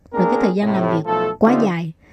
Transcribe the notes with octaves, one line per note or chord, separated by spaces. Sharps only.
A#3 C4 D4 G#4 A#4
A2 C3
B1 F3 A3 A4
D3 A3 C4 D#4 F4 G4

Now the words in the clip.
rồi cái thời gian làm việc quá dài